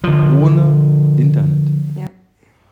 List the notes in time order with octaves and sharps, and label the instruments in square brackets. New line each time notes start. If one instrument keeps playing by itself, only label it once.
[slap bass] D3 F3